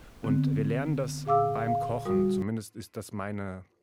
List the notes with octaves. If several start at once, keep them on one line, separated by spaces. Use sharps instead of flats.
D3 B3 C4
A#2 G#4 F5 D6 E6
F5
G3 F#4 A#4 D#6